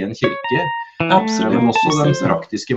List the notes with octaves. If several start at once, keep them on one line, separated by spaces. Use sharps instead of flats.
C#5
A#5
E3
A3
A#3
A5
C#6
C5